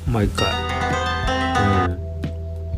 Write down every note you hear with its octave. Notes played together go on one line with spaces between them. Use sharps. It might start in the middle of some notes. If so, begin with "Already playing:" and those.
A#5
B3
C3
B3
C5
A5
C4
E5
B3
A#2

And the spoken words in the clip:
毎回。うん。